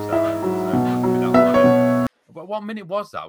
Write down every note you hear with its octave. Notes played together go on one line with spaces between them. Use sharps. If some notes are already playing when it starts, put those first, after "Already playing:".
Already playing: G#2 G#3
E4 E5
F#3
B2
F#3
B3 E5
C#5
B2